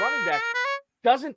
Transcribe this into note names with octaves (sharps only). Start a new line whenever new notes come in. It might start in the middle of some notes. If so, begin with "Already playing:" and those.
Already playing: A#4
A4
A#4
B4
C#5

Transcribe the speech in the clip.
running backs, doesn't